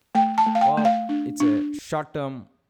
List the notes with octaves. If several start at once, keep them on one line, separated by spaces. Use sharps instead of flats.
A3 G5
A5
A3
F5
G5
A3
F5
D4
D4